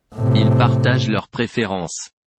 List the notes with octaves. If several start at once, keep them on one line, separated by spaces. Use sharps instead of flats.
A2 C3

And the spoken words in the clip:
Ils partagent leurs préférences.